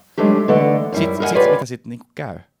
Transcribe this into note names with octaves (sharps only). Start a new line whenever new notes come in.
F#3 G#3 A3 D4 G4
D3 E3 A3 D5 D#5 F#5
F#2 G3 E4
A#4 B4 D#5 F#5 G#5
F4 G4 B4 C#5 D5